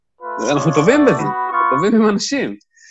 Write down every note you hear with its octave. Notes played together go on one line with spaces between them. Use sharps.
A3 F4 B4
G#3 D4 F4 C#5
A3 D4 F#4 D5
B3 F#4 B5
B3 F4 C#6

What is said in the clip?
אנחנו טובים בזה, אנחנו טובים עם אנשים.